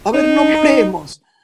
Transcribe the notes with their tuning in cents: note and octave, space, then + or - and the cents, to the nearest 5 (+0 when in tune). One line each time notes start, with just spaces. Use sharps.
D#4 -10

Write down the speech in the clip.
A ver, nombremos.